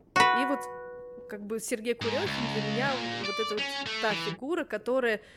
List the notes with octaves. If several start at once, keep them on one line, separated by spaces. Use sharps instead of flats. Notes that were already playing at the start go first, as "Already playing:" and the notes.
F#4 B4
G#2
C#2
A#2
D5
C#4
A3
E3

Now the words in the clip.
И вот как бы Сергей Курехин для меня вот это вот та фигура, которая